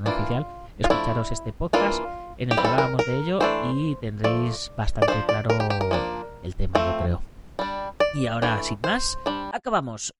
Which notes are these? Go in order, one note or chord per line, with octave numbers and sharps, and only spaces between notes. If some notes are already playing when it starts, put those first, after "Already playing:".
E3 A#3 D4 F4
F4
F3 A3 D4 E4
E3 A#3 D4 F4
G4
E3 G3 C4
A4
A#4
A#4
E3 A3 D4 C5
F3 A3 D5
D5
F3 A3 D4 C5
D5
A#4
G4
G4
A#4
F3 A#3 D4
F3 A3 C4
G3 D4
D5
E3 A3 D4
C5
G3 D4